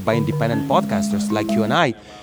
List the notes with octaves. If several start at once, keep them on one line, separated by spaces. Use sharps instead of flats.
D3
D3
C#4
G#3
G#3
G#3
E4
G#3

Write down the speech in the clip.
by independent podcasters like you and I.